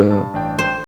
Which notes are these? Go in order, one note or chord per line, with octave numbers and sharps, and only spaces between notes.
G2 A5
A1 D4 G5
C5